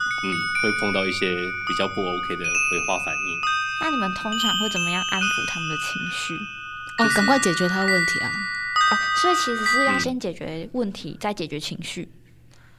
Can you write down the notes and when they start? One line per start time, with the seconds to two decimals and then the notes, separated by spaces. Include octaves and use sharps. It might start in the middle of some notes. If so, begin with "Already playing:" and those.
Already playing: D#6 F#6
0.11 C#7
0.32 C#7
0.55 D7
1.66 D#6 F#6
2.44 D#7
2.55 E7
3.43 D#6 G6
4.32 F#7
4.40 G7
4.46 F#7
4.76 E7
5.16 E7
5.21 D#6 F#6 D#7
6.98 D6 F#6 A#6
7.10 B6
7.22 A#6
7.82 A#6
7.88 B6
8.76 D#6 G6
9.66 B6